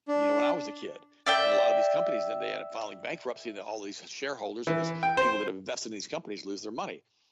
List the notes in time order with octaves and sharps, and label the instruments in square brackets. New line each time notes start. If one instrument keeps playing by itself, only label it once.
[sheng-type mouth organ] D4
[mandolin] D5 E5 G5
[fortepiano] E3
G5
C5